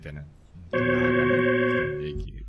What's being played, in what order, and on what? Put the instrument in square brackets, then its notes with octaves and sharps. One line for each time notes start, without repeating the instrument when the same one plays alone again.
[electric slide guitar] A#2 F3 B3 [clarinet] F#4 [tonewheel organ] C5 C#5